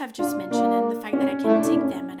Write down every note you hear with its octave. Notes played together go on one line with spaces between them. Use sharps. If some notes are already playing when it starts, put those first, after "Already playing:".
D4 F4
A#3 D4
C#4
A3 E4
D4
E4
C#4